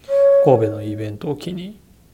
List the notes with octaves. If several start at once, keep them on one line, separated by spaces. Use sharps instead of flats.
C#5